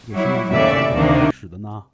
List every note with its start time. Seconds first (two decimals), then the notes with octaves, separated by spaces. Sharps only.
0.12 F#3 G3 E4
0.49 D#2 A2 C#3 D5 E5
0.93 D2 C3 D#3 A#3 D4 D5